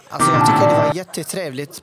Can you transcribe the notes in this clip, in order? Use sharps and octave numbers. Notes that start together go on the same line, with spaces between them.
C3 D#3 D6
A#2 D3
A5
A2 C3
D5